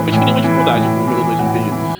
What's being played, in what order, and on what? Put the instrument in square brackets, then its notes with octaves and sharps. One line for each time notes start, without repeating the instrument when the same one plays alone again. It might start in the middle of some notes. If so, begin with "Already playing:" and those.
Already playing: [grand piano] A2 E3
A2
E3
A2
E3
A2 F#5
E3